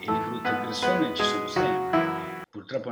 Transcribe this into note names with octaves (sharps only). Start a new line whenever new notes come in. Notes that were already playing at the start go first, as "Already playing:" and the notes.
Already playing: F#2
E3 A3 A4
G#2 B3 B4
G#3 B3 B4
B2 G#3 G#4
C#3 F#3 F#4
F#2 E3 E4